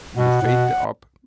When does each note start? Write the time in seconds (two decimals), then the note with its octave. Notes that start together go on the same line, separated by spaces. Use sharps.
0.17 B2 F#5
0.42 A2
0.46 B2